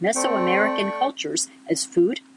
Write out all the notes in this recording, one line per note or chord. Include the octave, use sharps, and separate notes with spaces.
A3 C4 D5 G5 C#6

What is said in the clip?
Mesoamerican cultures as food,